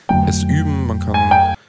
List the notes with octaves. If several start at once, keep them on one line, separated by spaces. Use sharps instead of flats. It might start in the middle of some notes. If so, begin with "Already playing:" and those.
F2 D3 F#3 A3 G5
G#5
G5